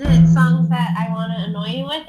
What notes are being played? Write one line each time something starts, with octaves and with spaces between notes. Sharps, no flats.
E3 F3